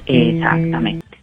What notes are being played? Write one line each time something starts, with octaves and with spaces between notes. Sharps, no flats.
E3
E3